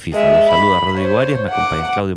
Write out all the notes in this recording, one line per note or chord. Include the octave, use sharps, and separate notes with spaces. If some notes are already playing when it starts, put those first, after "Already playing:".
G#3 E5
B5
C5 C#5
F#5 D6